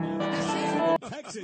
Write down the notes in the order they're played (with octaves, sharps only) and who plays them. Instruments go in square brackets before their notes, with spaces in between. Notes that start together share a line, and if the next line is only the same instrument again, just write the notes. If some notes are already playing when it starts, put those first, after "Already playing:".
Already playing: [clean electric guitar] G2 E3
D5
A4
D4
E3 E4